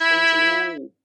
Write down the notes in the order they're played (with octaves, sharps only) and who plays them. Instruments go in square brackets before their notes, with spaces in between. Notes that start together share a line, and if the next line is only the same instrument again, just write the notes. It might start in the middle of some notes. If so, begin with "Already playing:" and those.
Already playing: [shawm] E4